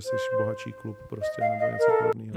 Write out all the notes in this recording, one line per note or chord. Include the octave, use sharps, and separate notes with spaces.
C5
D#5
F5
D#5
A#4
A4